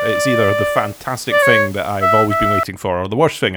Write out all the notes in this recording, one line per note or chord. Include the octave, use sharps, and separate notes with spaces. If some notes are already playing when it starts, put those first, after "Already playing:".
Already playing: D5
D5
C#5
E5
E5